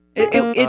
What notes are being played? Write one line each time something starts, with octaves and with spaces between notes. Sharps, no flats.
G#4
A#3